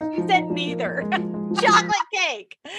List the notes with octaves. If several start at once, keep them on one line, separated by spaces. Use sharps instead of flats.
D#4
F3
D#4
F3
A#3
A#3
G#3
F3
G#3
F3
F3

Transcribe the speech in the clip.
She said neither. chocolate cake.